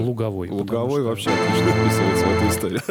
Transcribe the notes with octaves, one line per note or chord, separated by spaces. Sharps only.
F2 A2 A4 C7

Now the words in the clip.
Луговой. Луговой что- вообще отлично вписывается в эту историю.